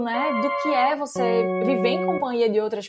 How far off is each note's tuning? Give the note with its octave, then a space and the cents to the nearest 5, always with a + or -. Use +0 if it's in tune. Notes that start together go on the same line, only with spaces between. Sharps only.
C#5 +40 F5 +0 C6 +0
F#3 +0 C#5 +0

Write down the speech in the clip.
né, do que é você viver em companhia de outras